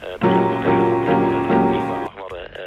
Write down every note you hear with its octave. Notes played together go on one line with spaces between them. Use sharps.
A#2 F#3 A#3 C#4 G4
A#2 F#3 A#3 C#4 G4
A#2 F#3 A#3 C#4 G4
A#2 F#3 A#3 C#4 G4